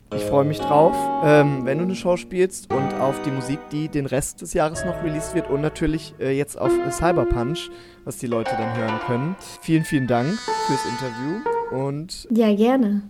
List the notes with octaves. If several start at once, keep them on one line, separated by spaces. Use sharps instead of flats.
G#2
D#2 C#4 F#4
C#2
A#2
B3 D#4 G4
A#1 D#3 D#4 F#4 A4 C#5 E5 G#6
F4
C#5
C4 D4 F#5 G5
D3 C4
G3 C4 A#4
D4 F4 A4 B4
F4
A5
B3
A4
A#4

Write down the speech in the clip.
Ich freue mich drauf, ähm, wenn du eine Show spielst und auf die Musik, die den Rest des Jahres noch released wird und natürlich äh, jetzt auf Cyberpunch, was die Leute dann hören können. Vielen, vielen Dank fürs Interview und ja, gerne.